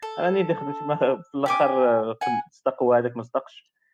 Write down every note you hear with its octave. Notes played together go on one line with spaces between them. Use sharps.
A4
G4 G#5 D6
F#5 G#5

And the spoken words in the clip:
أنا نيدي خدمت في الأخر صدق هذاك ما صدقش